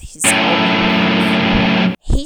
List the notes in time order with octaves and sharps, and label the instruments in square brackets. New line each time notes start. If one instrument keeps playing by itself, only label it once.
[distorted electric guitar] F#2 A2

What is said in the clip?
his open mouth. He